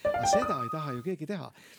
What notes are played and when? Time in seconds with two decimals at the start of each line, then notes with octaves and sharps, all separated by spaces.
0.05 D5
0.14 F5
0.23 G5
0.33 D5
0.42 D#6